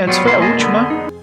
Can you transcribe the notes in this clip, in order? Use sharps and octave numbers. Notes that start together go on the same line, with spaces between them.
F#3 G3 B3 F4
B2 A#3 E4 C6
A#3 D#5 G#5 A5
D3 B3
D#4